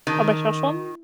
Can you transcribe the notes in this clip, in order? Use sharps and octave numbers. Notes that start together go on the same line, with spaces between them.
D#3